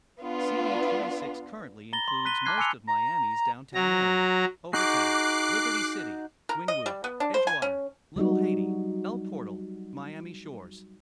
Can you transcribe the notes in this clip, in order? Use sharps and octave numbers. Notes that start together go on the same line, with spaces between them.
B3 D4 F4
A#5 B5 A6 A#6 G7
C6
B5 F#6 B6 D#7 G7
A5 D6 F6 F#6 G#6 C7
G#5 B5 D6 E6 C#7 F7
A#5
F#3 A#5
D#4 F#4 G#4 D6 F#6 C7
A#4
D#5
G3
B3
D4
C5
G#5
C#4
F#3 G3 D#4 F#4